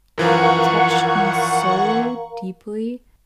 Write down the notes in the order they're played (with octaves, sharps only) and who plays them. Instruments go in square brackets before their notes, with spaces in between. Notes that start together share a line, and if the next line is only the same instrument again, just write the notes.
[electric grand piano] F#2 E3 F3 [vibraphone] A#4 F5 A#5 [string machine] F#5 C#6